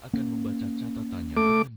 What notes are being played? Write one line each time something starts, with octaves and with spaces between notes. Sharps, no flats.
A#3 C#4
A3 D6